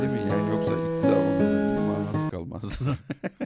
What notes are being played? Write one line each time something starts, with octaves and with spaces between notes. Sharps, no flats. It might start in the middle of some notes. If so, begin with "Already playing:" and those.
Already playing: G#3
E3
E3
C#4
G#3
D#3
D#3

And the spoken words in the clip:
değil mi? Yani yoksa iktidar olmalarının bir manası kalmaz.